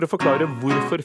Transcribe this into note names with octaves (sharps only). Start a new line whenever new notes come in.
A#2 F#3 C#4
B2 G#3 C#4 F#4